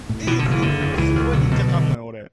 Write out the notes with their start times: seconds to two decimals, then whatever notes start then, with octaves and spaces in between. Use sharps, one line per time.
0.09 A2
0.27 B2 E3
0.39 D3
0.45 F#1
0.51 E3
0.62 F#1 D3
0.80 E2
0.97 C#2 E3
1.15 C#2
1.33 B2 D3 F#3
1.51 B2
1.68 D3